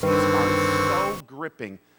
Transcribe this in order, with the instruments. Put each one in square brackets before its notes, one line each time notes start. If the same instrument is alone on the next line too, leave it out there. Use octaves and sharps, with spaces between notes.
[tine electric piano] G2 D#3 [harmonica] D3 C4 C#6 [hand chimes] B4